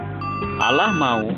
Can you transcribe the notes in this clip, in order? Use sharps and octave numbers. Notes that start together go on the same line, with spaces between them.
D6
F#6 E7
D6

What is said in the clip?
Allah mau